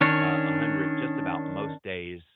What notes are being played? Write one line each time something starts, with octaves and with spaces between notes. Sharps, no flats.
D#3 C#4 D4 C#5